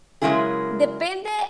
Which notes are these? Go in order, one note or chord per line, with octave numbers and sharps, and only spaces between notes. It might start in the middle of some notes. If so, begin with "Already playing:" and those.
C#3 F#3 G#3 A#3 E4 G#4